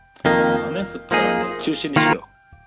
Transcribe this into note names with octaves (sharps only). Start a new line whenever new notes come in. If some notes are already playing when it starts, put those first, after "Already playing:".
F2 D#3 A#3
F3 A#3 D#4 G#4
D#3 A#3 F4